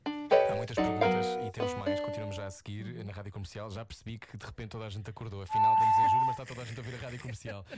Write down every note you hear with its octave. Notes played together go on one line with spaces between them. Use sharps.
D4
G4 A4 B4 C#5 D#5
F#3 D#4 A4 D5
F#3 B3 A4 A#4 F5
B3 B4
D4
A5